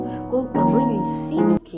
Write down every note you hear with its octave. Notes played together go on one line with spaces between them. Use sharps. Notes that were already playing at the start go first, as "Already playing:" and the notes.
Already playing: A#2 F#3 B3 D#4
D#3 A#3 C#4 A#5
F3 G#3 D#4